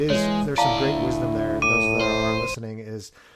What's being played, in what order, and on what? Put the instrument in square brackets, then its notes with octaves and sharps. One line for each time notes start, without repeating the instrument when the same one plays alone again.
[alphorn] E3 [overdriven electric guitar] G#3 [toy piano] C#5
[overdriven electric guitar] D2 D5 [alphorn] E4 [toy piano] F5 A5 A#5
[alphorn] A2 [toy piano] D6 [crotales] D#7
[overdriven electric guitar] C5